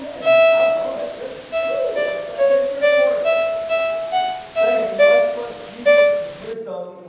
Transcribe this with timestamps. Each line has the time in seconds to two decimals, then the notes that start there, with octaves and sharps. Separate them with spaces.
0.23 E5
1.52 E5
1.96 D5
2.38 C#5
2.82 D5
3.25 E5
3.69 E5
4.12 F#5
4.56 E5
4.99 D5
5.86 D5